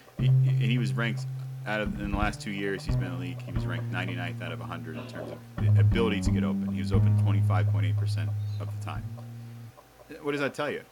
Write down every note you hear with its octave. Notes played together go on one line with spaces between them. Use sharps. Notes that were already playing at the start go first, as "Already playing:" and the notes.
C3
F#3
F3
E3
D#3
D3
B2
A#2
G#2
F#2
G2
G#2
A#2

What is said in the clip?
He, and he was ranked out of in the last two years he's been in the league, he was ranked 99th out of 100 in terms of the ability to get open. He was open 25.8% of the time. What does that tell you?